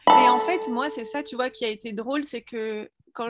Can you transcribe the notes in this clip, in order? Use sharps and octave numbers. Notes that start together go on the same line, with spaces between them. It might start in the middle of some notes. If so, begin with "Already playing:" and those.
A4 B5